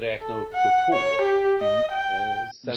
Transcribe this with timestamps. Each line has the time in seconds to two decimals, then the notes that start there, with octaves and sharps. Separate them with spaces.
0.21 A4
0.53 F#5
0.93 C#5
1.21 G4
1.60 D#5
1.92 G5